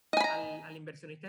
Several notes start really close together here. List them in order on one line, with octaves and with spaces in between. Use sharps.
D#5 G#5 B5 A#5